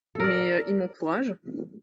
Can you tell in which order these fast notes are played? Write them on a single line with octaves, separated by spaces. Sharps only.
A4 A#4 D5